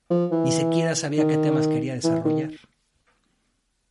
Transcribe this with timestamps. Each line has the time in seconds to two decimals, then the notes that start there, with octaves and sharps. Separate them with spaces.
0.10 F3
0.31 E3
1.18 D#3
2.04 E3
2.25 D#3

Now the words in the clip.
Ni siquiera sabía qué temas quería desarrollar.